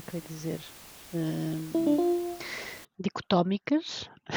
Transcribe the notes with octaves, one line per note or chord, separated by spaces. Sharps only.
E4
D4
F4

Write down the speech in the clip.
que eu ia dizer? Hum, dicotómicas.